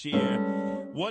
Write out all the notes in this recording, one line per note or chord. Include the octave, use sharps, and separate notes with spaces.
G3 G#3 C#4 A4 B4 E5